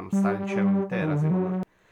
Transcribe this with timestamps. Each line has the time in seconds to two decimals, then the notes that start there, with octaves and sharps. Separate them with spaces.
0.13 G3
0.91 F#3
1.02 D#3
1.11 D3
1.21 D#3
1.31 F#3